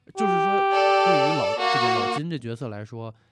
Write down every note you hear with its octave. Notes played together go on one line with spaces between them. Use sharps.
G4
A4 D5
A#3 F#4